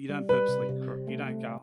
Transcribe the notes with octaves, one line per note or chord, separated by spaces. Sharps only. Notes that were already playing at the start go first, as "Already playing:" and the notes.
G3
G3 B4
C3
C3
C4
A3
A3